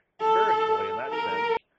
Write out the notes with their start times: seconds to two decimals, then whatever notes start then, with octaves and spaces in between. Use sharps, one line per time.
0.20 A4
1.10 A#4